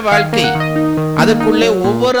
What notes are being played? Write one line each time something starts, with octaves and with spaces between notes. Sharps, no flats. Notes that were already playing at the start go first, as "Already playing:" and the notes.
D#3 F5
A#3
F#5
D#3
D#5
D#4
D#3
A#3
D#4
F#3
A#2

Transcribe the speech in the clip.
வாழ்க்கை. அதற்குள்ளே ஒவ்வொரு